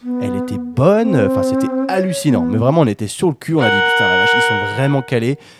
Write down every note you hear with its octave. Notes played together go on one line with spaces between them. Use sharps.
B3
A4
C4
C#5
B3
A#4 F#5